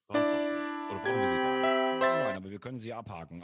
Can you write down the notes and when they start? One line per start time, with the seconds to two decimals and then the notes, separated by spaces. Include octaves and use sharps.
0.14 D4 E4 D5
1.05 C4 G4 B5 G#6
1.63 E5
2.01 C5 E5 A6